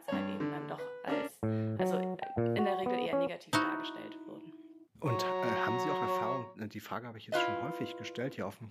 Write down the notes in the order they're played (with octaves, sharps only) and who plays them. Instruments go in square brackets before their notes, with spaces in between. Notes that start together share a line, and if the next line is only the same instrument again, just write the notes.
[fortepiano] G2 C#5
D3
B4
C#4 D4 A#4
[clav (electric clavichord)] A2
F#3
G5
A#2
F#4
B3
C#4
[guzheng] D#4 E4 F#4
[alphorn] F#3 [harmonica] C#5 A#5
[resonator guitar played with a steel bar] E4 F4 B4 D#5